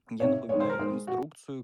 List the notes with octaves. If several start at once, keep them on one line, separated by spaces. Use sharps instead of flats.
C3 D#3 A#3 C#5
D#3 G#3 C#5
C5
A#4
D#3 G#3 C5
F#4